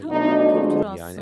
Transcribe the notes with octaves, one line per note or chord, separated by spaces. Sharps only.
B2 F#3 A3 D4 D#4
D3 F3 G#3